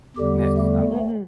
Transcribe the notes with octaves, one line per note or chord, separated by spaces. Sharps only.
E2 D3 G3 G4
A3